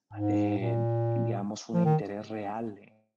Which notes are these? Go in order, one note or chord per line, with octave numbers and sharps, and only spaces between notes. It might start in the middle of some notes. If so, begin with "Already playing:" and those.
G#2
A#2
F3
D#3